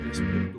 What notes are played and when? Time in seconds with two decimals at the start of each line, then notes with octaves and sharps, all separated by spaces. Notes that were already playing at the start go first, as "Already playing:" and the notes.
Already playing: D2 A#3
0.17 F#2